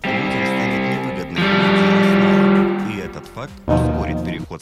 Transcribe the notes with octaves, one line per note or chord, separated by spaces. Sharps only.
G3 C4
F3 G3
D#2 B2 D#3 F3